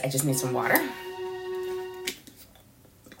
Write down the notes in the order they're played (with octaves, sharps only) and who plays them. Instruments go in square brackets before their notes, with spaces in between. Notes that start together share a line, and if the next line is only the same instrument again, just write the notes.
[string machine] F#4 A#5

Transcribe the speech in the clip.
I just need some water.